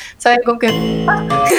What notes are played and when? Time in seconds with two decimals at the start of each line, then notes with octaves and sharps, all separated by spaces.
0.68 A1 C6 F#7
1.30 C#3 F5 D6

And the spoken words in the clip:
Sao em cũng kiểu